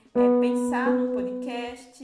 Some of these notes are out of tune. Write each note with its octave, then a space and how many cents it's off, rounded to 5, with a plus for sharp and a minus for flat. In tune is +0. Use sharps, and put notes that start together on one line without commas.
B3 -10
B3 +25